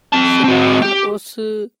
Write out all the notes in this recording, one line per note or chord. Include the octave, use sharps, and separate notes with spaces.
C4 A5
C4 F#4
G4